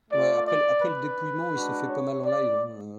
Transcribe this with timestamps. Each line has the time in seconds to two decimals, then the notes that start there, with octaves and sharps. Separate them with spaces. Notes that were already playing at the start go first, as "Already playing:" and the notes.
0.10 A3 F4 D5
0.46 D5
0.82 B4
1.54 G#3 D4 F#4
1.89 C#5
2.25 D5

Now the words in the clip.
Ouais, après, après le dépouillement, il se fait pas mal en live, hein,